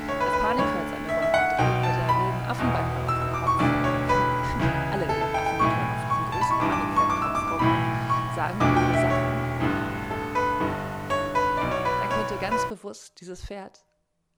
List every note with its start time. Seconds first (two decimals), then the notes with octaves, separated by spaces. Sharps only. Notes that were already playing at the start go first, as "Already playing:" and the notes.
Already playing: D2 D3
0.08 C#5
0.20 B4
0.33 B4
0.46 B4
0.58 D2 D3 C#5
1.09 E5
1.22 E5
1.34 F#5
1.58 B1 B2 G5
1.83 A5
2.09 B5
2.59 E1 E2 B2
3.08 E6
3.22 E6
3.33 D6
3.47 C#6
3.59 E1 D2 D3 D5
3.84 C#5
4.09 B4
4.59 C#2 C#3 E3
5.09 A4
5.21 A4
5.34 G5
5.46 G5
5.59 B1 A2 E3 C#6
6.10 C#6
6.32 A5
6.41 B5
6.50 C#6
6.60 A1 G2 E3 D6
6.72 D6
6.96 C#6
7.10 D6
7.22 E6
7.35 D6
7.48 D6
7.59 B1 A2 E3 B5
8.10 C#6
8.60 E1 D2 D3 D6
8.76 G5
8.93 E5
9.10 C#5
9.60 A1 G2 D3
10.11 A4
10.35 B4
10.60 G1 G2 D3
11.10 C#5
11.35 B4
11.57 B1 B2 D5
11.71 C#5
11.85 B4
12.11 C#5
12.51 B4